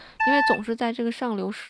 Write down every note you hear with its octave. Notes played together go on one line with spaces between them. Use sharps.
A5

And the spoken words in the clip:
因为总是在这个上流